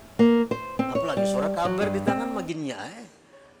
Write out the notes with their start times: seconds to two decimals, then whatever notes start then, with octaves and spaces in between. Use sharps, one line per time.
0.19 A#3
0.51 C5
0.79 C4
0.95 C#5
1.17 G3
1.65 F#3
1.81 G2
2.07 C4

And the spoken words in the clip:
Apalagi surat kabar di tangan maginnya eh.